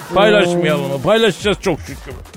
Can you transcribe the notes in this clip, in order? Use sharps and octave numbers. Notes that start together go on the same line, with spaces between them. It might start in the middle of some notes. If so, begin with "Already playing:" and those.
F3